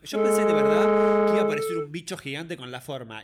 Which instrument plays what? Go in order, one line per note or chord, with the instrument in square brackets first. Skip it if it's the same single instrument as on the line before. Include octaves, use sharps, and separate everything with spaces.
[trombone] G#3 [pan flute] A4